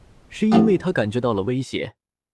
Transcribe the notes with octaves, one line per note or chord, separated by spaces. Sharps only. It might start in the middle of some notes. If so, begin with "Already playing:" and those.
F2 A2 D3 F3 G3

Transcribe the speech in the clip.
是因为他感觉到了威胁。